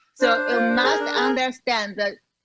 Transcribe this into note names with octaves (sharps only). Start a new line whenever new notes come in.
D4 C5
D4
F4
D4
G#4 A#4
D4
G#4 A#4